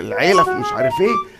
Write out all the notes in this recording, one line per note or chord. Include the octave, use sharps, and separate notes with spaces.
B4
F5
C#6
F#4
G#4
E5
A#5
D6